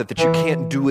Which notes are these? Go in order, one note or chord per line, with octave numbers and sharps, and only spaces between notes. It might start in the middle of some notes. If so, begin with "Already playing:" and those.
E3